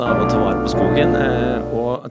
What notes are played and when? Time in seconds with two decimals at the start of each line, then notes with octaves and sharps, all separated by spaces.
0.06 B1 B2 A3 D4 F4 D6 F6
0.73 B1 B2 A3 D4 F4